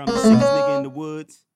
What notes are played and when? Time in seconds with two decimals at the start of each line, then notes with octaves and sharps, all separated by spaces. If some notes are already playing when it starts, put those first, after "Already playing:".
0.07 A#3
0.15 C4
0.24 A3
0.32 B2
0.40 C#4